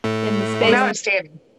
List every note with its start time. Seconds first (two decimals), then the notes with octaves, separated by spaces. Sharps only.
0.04 A2 A3
0.67 G#3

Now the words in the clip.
in the Well, space, now I'm standing.